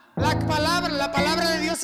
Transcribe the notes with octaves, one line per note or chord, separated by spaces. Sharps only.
A1 E2
A#1
E5
B1 F4 F5 B5 B6 C7